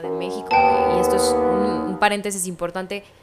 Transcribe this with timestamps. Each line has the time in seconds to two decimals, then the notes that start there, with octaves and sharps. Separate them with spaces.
0.03 F#2
0.51 D#2 B3 G5 A5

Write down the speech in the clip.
de México. Eh, y esto es un paréntesis importante.